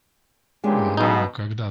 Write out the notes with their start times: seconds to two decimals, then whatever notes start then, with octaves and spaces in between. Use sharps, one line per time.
0.64 E2 A#2 G#3 C#4 D4 G4
0.97 B1 B2 D#4